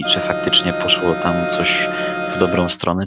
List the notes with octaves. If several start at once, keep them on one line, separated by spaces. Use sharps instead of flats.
D2 F3 F#3 D#4 D#5 F5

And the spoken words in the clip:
i czy faktycznie poszło tam coś w dobrą stronę,